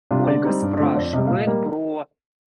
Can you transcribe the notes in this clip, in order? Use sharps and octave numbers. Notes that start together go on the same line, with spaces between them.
C3 G3 D4 F4
D3 D5
G3 C4 D#4
G2
D3 A3 C4 F4
F2 D5
C3 G3 D#5
A#2 F5
D#5
G3 A#3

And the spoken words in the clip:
Ольга спрашивает про